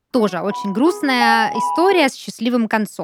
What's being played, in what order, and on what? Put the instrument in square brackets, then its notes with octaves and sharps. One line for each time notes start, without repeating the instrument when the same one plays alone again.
[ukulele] F#4
B5
G#4
G#5
B5
B4